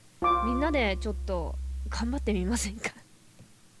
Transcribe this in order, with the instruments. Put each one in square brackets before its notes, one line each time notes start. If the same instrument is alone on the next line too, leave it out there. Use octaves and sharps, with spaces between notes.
[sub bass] C2 [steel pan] F4 D6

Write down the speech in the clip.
みんなでちょっと頑張ってみませんか？